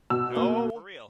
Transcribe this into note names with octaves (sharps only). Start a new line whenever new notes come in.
B2 E6
A#3